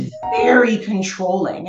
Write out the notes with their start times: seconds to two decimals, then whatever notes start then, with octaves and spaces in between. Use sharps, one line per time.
0.12 D#5
0.22 F#5 A#5
0.38 G#4